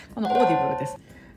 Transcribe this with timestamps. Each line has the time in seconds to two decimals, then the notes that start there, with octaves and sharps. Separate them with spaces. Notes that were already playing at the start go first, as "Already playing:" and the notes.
0.25 F#5
0.30 C5
0.35 C#5
0.40 A5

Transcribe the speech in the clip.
このオーディブルです。